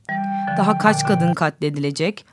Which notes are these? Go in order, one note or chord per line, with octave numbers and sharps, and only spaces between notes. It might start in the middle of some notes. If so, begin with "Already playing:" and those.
E3 G3 G5
D3 F3
A#2 D3 G5 A5
A#2 D3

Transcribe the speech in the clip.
Daha kaç kadın katledilecek?